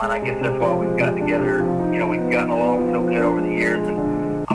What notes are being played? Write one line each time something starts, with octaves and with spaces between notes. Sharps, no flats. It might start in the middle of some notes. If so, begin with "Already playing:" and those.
G#3
C3
C3
F3
G#3
C3
D4
C3
F3
D#4
D#4
B3
B3
B3
F3
F3
D4
G#3
G#3
G#3
D3
G#3